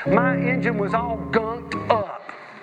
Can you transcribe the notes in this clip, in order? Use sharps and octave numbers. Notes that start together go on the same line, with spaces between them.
C#2 C#3 F3 G#3 C#5
D#2 C#3 G#3 C6
G#2 D#3 G3 C#6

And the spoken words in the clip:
My engine was all gunked up.